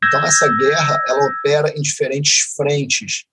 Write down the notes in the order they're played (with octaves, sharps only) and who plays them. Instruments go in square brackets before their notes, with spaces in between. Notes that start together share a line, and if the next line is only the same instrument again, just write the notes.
[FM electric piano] E6 G6 G#6 A#6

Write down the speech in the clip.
Então essa guerra ela opera em diferentes frentes.